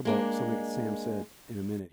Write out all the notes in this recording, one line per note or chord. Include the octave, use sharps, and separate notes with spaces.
G#3 A#3 D4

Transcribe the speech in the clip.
about something that Sam said in a minute